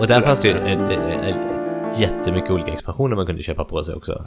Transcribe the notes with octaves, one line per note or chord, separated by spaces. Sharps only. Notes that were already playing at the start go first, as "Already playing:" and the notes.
Already playing: G3 B3 G4
D4
G3
B3
G4
D4
E3
A3
F4
D4
E3
A3
F4
D4
A3
D4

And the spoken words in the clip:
och där fanns det ju en, en, en, jättemycket olika expansioner man kunde köpa på sig också.